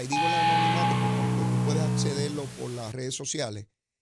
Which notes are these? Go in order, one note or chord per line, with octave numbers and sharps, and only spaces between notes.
B1 G#5